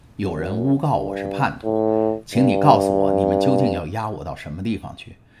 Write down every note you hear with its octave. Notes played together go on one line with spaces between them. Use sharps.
F#2
G2
A2
G2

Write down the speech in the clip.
有人诬告我是叛徒，请你告诉我，你们究竟要押我到什么地方去？